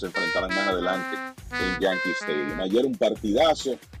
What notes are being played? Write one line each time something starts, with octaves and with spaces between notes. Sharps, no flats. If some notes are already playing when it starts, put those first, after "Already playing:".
A#4
E4
C4
B3
C5
G#3